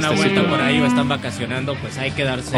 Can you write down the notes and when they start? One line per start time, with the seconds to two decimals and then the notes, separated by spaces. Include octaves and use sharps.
0.13 G3
0.25 G3
0.37 F3
0.49 D#4
0.61 B3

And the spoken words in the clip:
este vuelta ciclo. por ahí o están vacacionando, pues hay que darse.